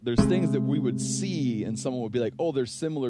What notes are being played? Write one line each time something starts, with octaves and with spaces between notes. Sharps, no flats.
C3 G#3 A3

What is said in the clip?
There's things that we would see, and someone would be like, "Oh, they're similar